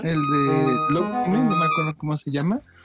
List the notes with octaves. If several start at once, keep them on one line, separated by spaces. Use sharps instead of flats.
D#6
D#3
D#6
G#3
B3
D#3
D#6
D6